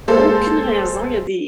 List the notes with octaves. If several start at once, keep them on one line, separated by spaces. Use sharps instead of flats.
G#3 A#3 A4 C5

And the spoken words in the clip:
aucune raison. Il y,